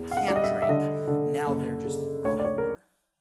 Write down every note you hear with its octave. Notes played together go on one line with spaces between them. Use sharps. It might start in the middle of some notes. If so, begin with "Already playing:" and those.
Already playing: E2
F5
F#5
G3 D5
D#5
E5
E5
D3 D#5
D3
F#1
C#3
D2 C#5
D5
C#5
A#4